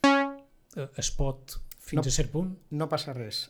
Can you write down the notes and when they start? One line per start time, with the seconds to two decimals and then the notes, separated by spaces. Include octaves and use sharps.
0.04 C#4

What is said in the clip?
Eh, Es pot, fins No. a cert punt, No passa res.